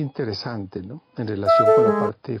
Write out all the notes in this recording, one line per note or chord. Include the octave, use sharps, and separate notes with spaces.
E5
A4
G#3